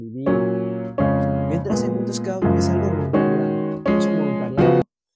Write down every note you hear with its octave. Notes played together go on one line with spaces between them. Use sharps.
A#2 F#3 C#4
F2 C#3 G#3 C#4
A#2 G#3 B3
F#2 C#3 F3 G#3
D#3 G#3 C#4 F#4
F3 G#3 C#4
C#3 F3 B3 F#4